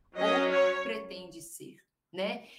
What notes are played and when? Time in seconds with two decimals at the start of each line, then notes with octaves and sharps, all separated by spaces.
0.16 F#3 C#4 D#5
0.52 C#5